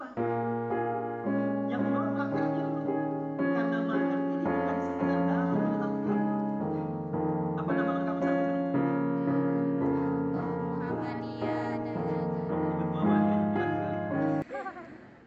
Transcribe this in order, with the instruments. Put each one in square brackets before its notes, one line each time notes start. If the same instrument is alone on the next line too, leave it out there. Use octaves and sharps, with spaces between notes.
[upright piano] A#2 A#3 F4 G#4
A#2 A#3 F4 G#4
A#2 G#3 C#4
A#2 G#3 C#4
D#3 C#4 G#4
D#3 C#4 G#4
F3 C#4 G#4
F3 C#4 G#4
F2 F3 C#4 F4
F2 F3 C#4 F4
C#3 G#3 D#4 G#4
C#3 G#3 D#4 G#4
F2 D#3 A#3
F2 D#3 A#3
F3 C#4 F4
F3 C#4 F4
C#3 F3 A#3
C#3 F3 A#3
F2 C#3 A#3
F2 C#3 A#3
A#2 A#3 D#4 G#4
A#2 A#3 D#4 G#4
F2 D#3 A#3
F2 D#3 A#3
G#2 F3 G#3 F4 G#4
G#2 F3 G#3 F4 G#4
D#3 C#4 F4